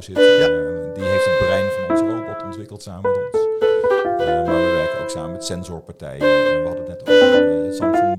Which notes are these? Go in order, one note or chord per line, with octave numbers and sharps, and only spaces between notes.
D4 B4
C5
E4
B4
A4
A4 B4
B4
G4
F4
B4
F4
E4 C5
D4 C5
D4 B4
C4
D4
E4
F4